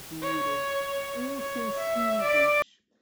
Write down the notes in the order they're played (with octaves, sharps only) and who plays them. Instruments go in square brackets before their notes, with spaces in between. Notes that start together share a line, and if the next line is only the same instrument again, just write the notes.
[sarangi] C#5
C#5
E5
D5